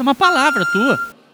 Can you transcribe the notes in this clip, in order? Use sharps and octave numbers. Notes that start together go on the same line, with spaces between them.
F6